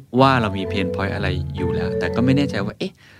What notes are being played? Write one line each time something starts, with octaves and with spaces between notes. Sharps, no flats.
F#2 E3 A3 A5
E5
E5
B4
A4
F#2 F#3 B3 B4
E2 C#3 E3
B2 F#3 A3 A4
A4
C#5
A4
F#2 F#3 A3 B4
B2 F#3 A3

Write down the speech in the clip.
ว่าเรามีเพนพอยอะไรอยู่แล้ว แต่ก็ไม่แน่ใจว่า เอ๊ะ